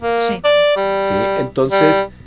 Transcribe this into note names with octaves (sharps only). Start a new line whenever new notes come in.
A#3
D5
G3
G3